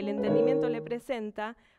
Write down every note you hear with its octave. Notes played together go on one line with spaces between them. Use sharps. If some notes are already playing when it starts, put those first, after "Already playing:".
Already playing: G#3 C#4
B4
D#3 C#5